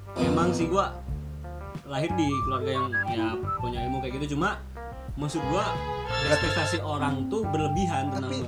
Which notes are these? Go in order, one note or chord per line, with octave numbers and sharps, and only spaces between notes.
F2 B2 D#3 F3
D#5
G#5
D6
A4
C#6
G#6
G5
E4
F#4
E6
A5
G5
G#4 B4
A4 C5 E6 F6 G#6 A6
C4
G5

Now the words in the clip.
emang sih gue lahir di keluarga yang ya punya ilmu kayak gitu cuma maksud gue Nggak- ekspektasi orang tuh berlebihan Tapi gua.